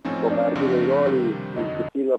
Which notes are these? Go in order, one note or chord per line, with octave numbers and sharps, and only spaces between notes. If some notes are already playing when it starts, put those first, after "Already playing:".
A2 F3 A3 C4 C#4 D#4
D4
F#2 C#3 F3 A3 C4
C3 D#3 G3
F2 D3 F#3 D#4